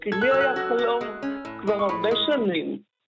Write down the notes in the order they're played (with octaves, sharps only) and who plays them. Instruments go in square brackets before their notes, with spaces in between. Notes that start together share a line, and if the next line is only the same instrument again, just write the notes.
[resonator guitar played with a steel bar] A4 [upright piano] G#6
[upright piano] F#6
[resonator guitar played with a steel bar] F#3 [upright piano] E6
[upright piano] F#6
[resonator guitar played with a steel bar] F#4
F#4
G#3
C#4
A2
G#3
[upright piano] C#6
[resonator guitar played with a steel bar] A2 [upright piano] B5
[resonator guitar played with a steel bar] G#3